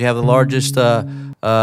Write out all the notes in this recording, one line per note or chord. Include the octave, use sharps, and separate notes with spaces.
C#3